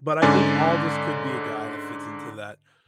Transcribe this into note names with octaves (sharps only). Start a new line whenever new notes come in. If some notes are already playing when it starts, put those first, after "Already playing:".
G#2 D3 C#4 D5 G#5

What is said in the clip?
but I think Aldis could be a guy that fits into that